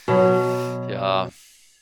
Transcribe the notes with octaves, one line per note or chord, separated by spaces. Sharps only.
B2 F#3